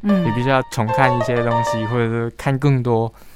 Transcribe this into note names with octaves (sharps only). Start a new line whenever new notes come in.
D5
A#5
C5 A5
C#5
D#5
D5
D5 A#5
D5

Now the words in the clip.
嗯，你必须要重看一些东西，或者是看更多，